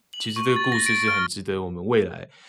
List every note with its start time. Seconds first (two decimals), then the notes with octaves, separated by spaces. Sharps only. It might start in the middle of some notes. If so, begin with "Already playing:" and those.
0.14 F#7
0.36 C#6
0.56 A6
0.72 A#6
0.86 D7
1.08 F6